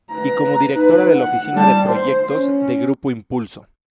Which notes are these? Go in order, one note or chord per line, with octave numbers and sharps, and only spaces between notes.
B4 A#5
D#4 B4
F#5
G3 A5
C5
C#4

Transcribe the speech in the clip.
y como directora de la oficina de proyectos de Grupo Impulso.